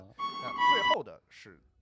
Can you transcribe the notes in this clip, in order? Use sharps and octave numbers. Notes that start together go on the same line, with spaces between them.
C#6
B5